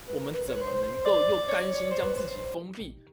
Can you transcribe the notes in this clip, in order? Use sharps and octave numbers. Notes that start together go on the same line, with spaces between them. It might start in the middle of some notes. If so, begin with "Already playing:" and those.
B4
A#4
B4
C#5
B4
C5
D5
C#5
D5
C#5
C5
B4
C5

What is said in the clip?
我们怎么能够又甘心将自己封闭？